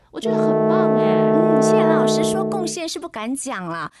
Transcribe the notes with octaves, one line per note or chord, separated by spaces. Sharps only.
D#3 A3 F#4